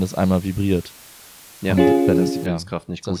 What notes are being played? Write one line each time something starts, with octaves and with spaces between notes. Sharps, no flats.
C#4 F4 G#4